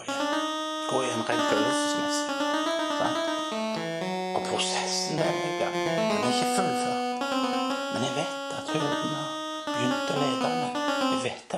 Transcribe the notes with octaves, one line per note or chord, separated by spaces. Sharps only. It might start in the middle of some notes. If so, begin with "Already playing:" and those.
C#4
D4
D#4
D#4
D4
C#4
D4
C#4
D4
D#4
E4
D#4
D4
D#4
E4
D#4
A3
E3
F#3
E3
F3
F3
E3
A3
G#3
B3
C#4
C4
B3
C4
C#4
D#4
D4
D#4
D4
C#4
C4
B3
D4
C#4
C4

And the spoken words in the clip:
igjen. Gå igjen rent følelsesmessig. Sant? Og prosessen den er i gang. Den er ikke fullført. Men jeg vet at hurden har begynt å lede meg. Jeg vet